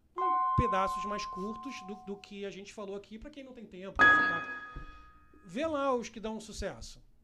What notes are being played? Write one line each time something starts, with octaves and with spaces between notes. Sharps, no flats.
F#5 C6
D#6 G#6